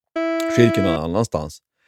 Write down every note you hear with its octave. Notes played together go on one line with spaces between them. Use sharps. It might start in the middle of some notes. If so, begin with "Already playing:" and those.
E4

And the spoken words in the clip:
skilken någon annanstans.